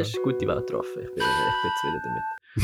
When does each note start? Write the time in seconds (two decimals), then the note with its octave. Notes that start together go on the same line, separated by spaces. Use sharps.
0.14 F#4 B4
1.20 A5 B5 F#6 G6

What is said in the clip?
es ist eine gute Wahl getroffen. Ich bin, ich bin zufrieden damit.